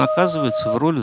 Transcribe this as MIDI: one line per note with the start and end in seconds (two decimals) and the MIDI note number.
0.05 0.75 75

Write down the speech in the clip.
оказывается в роли